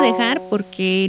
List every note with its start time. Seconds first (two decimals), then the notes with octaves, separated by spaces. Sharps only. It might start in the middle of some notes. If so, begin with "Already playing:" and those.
Already playing: F#3